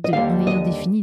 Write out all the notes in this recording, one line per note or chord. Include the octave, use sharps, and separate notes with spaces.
D#5
D#2 D3 G3 F5
D#5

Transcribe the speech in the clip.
en ayant défini